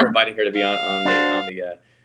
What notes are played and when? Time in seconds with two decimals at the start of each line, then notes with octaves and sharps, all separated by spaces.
0.56 F5
1.05 D4 F#4 C5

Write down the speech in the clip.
for inviting her to be on, on the on the uh,